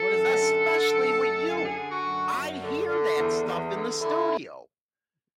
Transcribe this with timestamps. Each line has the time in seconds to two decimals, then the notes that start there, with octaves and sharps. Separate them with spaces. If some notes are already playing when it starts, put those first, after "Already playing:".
Already playing: A4
0.10 F#2
0.38 D3
0.66 D3
0.93 F#2
1.21 F#2
1.49 D3 G#4
1.57 A4
1.65 G#4
1.77 D3
1.91 F#4
2.05 F#2
2.33 F#2
2.61 D3
2.89 D3
3.16 E2
3.44 E2
3.73 D3
4.00 D3 E4